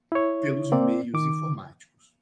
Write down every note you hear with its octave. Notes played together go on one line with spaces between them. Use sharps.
E4 C#5
A#3 C4 D5
D#3 D6